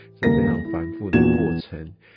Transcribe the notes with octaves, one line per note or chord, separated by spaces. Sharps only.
D#1 C#2 A#3 A#4 A#6
E4
A#1 E2 A#2 F#4 G#6 E7
E2